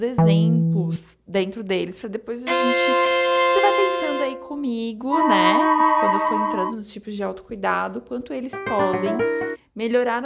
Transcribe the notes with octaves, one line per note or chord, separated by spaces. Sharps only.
E3
F4 C5
D#4 A5 B5 C#6
G4
C5
D4
F#3
E4
A#4
F#4